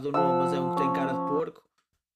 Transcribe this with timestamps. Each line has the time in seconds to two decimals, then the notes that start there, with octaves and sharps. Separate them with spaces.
0.14 F3 F#5 E6
0.77 C#4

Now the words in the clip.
do nome, mas é um que tem cara de porco